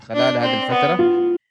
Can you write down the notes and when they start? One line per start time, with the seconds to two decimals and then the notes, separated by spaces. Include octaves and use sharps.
0.14 D4
0.43 C4
0.71 B3
0.99 F4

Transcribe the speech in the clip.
خلال هذه الفترة